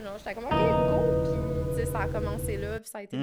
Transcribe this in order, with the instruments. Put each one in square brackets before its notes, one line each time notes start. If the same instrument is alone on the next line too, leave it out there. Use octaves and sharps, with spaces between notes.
[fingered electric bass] E1 D#2 C#3 [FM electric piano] F3 A#3 E4 [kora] D#4 [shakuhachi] B4